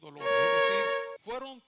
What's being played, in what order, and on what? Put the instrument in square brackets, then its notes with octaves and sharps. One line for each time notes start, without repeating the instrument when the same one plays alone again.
[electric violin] A#4 C#5